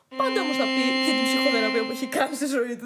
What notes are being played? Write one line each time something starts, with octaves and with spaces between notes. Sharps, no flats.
C4 C7